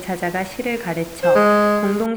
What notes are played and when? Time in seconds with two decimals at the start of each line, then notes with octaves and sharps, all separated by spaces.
1.23 C5
1.35 G#3